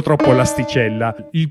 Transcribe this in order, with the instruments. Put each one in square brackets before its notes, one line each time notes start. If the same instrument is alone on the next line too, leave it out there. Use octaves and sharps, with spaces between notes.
[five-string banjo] D4 D#4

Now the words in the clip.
troppo l'asticella. Il